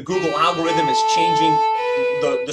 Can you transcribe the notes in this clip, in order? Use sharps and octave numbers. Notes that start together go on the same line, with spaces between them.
G4
A4
B4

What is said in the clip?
Google algorithm is changing. The, the